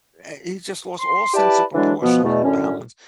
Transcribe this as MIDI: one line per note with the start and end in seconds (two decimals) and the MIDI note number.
0.99 1.29 84
1.34 1.63 64
1.34 1.63 67
1.34 1.63 71
1.34 1.63 74
1.34 1.63 81
1.34 1.63 83
1.74 1.93 50
1.74 1.93 52
1.74 1.93 54
1.74 1.93 56
1.74 1.93 62
2.01 2.21 47
2.01 2.21 53
2.01 2.21 59
2.23 2.41 40
2.23 2.41 47
2.23 2.41 57
2.44 2.74 42
2.44 2.74 45
2.44 2.74 50
2.44 2.74 61